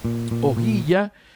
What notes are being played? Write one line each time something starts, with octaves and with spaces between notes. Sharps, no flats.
A#2
A#2
A#2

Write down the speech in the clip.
hojilla